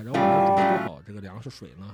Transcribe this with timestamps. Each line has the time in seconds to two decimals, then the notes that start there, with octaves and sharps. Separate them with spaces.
0.13 A2 E3 G3 A3 C#4 F4
0.57 A2 F#3 A3 C#4 F4